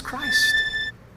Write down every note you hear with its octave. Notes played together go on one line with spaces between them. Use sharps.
A6